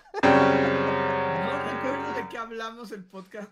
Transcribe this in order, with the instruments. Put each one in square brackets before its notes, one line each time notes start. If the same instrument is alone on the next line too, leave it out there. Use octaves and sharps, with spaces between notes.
[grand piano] F#2 C#3 G3 C4 C#4